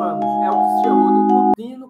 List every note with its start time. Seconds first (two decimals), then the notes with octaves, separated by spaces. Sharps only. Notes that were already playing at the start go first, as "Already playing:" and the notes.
Already playing: G#3 D#4 F#4 D#5 F5
0.22 G#5
0.52 F#5
0.84 G#3 C4 D#4 F#4 G#5
1.30 F#5